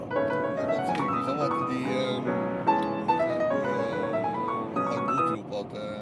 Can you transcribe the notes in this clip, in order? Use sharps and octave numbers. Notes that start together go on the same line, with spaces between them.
B4
D#3 A3 C#4 C#5
B4
C#5
B2 A3 C#4 D#5
E5
F#5
G#5
C#3 F#3 B3 C#6
E6
D#6
E6
A2 E3 B3 D#6
C#6
D#6
C#3 G#3 B3
B2 F#3 C#4
E3 G#3 C#4 A5
E3 B3 A5
E5
D#5
D#5
C#3 G#3 C#4 C#5
B4
C#5
D#3 F#3 C#4 B4
C#5
E5
G#5
E3 B3 B5
C#6
B2 F#3 C#4 D#6
C#6
C#6
E6
E3 B3 D#6